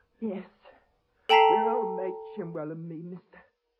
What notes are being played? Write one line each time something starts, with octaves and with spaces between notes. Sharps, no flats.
A4 G5 A5 A#5 B6 C7